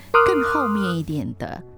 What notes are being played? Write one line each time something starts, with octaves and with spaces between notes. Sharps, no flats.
A#4 C6 D6 D#6 F6 F#6